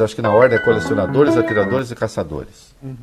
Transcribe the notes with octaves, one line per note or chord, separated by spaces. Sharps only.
C5
B6
F#6
E2
C#4
C#3
E4
A#6
G2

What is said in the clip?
Acho que na ordem é colecionadores, atiradores e caçadores.